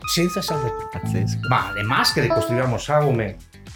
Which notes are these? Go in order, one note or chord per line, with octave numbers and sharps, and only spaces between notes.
D#6
A4
A1
F6
A5
E4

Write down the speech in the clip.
senza saldatura Pazzesco. ma le maschere costruivamo sagome